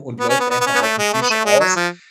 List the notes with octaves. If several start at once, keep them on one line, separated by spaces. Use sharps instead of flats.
B3
C#4
B3
B3
B3
C#4
B3
A3
G#3
A3
B3
A3
G#3
F#3
F3